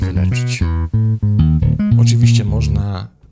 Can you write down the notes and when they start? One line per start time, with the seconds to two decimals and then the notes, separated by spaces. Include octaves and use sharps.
0.02 F#2
0.15 F#2
0.31 B2
0.61 E2
0.94 A2
1.23 G#2
1.39 D#2
1.61 D1
1.79 G#3
1.91 A#2
2.23 A#2
2.48 D2